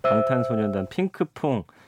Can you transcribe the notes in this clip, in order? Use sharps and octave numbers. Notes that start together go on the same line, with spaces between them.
C5 E5 E6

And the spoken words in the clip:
방탄소년단, 핑크퐁